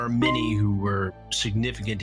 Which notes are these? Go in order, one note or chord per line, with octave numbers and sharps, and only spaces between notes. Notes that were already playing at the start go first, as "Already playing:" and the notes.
D#4 C6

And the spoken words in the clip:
are many who were significant